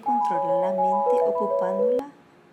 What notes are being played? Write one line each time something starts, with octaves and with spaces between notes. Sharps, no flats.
G#5
B5
C#5
C#5
E5
G#5
B5
B4
E5
B5
C#5
C#5
B4